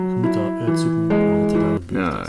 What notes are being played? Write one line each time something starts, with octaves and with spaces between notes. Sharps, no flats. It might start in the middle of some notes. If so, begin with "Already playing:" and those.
Already playing: F#3
E4
E3
G#3
E3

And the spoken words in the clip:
Je moet dat uitzoeken wat er daar gebeurd Ja, is.